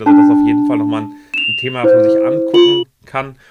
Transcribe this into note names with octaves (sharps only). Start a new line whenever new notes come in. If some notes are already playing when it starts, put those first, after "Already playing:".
D4 A5
E7 F7
E4 C5
F4 F#7